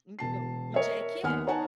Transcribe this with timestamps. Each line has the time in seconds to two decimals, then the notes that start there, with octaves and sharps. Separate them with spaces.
0.19 E1 A5 C7
0.74 A#4 C#5 D#5 E5
1.23 D#2 B3 F#5 G#5 F6
1.47 D#4 C#5 F#5 G#5 A5